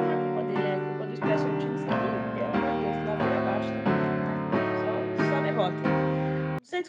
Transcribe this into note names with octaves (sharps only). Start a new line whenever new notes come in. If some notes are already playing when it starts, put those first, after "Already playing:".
Already playing: D3 F#3 A#3 F#4 A#4
D3 G3 D4 F#4
C2 C3 D#3 G3 D4
C2 A#2 A3 C4
D#2 D#3 G3 A#3
A2 A3 C4 F#4
F#2 D3 A3 C4 F#4
A2 F#3 A3 D#4
D#3 A3 D#4 G4
D#2 D#3 G3 C4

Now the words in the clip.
não é culpa dele, é culpa do Special Teams, que, pelo amor de Deus, ladeira abaixo também, né? Só, só derrota. Saints